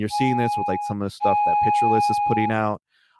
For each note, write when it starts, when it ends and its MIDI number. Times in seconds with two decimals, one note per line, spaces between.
0.11 0.91 80
1.21 2.48 80